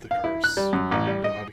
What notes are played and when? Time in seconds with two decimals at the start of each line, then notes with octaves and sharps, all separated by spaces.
0.11 F5
0.24 E4
0.44 F#6
0.57 G3
0.73 F#2
0.91 A1
1.07 G3
1.24 D#5